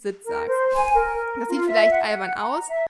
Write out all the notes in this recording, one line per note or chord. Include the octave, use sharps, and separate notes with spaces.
A#4
C5
G#5
A#4
F4
E5
F#5
A#5
E5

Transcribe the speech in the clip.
Sitz sagst. Das sieht vielleicht albern aus,